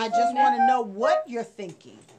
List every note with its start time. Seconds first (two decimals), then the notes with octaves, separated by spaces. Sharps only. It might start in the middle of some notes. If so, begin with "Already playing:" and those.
0.12 F5
0.35 G#5
0.58 G5
1.03 D#5